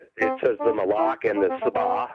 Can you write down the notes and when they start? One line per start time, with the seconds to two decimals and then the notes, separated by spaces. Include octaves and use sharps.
0.21 C4
0.60 D4
0.98 E4
1.36 D4
1.49 C4
1.61 A3
1.75 B3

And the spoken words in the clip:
it says the malak and the sabah,